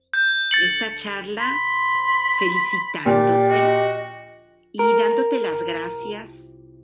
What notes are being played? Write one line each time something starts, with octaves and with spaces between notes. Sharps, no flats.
G6
A6 C#7 F#7
B5 C6
A#2 G4 D5
F#4 D#5
A#4